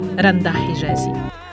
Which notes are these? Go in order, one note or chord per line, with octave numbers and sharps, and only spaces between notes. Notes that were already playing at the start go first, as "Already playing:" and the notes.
Already playing: G2 D#3 F#3
G2
C2 A#5
C2 F#5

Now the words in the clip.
رندا حجازي.